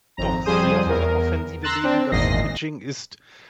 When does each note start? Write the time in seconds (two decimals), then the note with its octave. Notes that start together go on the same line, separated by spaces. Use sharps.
0.17 G#1 F2 A#5
0.45 F2 G3 G#4 C5 D#6 D#7
0.86 E2 A#4
1.63 A#5 C6 E6 F#6 A6
1.83 C4 D4
2.12 G#1 E2 A#2 D#5 A#6 C7